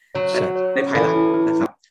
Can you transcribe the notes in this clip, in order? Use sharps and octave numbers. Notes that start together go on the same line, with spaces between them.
F#3 C#5
F#4
C#5
C#4
E3 A4
E4
E4